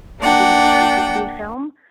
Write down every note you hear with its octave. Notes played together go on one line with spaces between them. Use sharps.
A#3 D4 F#5 G5